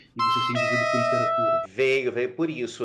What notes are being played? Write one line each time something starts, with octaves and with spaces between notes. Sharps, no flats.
C6 E6
D#5 E5